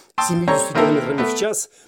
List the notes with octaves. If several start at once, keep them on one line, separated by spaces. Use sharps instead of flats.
G5 A5 C6 D#6 E6
G3 C4 A4 C#5 A#5 C#6
D#3 A#3 C4 E4 A4 A#4
A3 B3